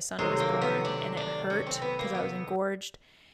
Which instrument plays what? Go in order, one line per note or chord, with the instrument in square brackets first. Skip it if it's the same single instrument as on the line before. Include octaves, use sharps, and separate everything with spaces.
[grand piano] C3 D#3 F#3 A3 C4 [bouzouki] G#3
[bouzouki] A#3
B3
D4
D4
C#4
C4
B3
A#3
B3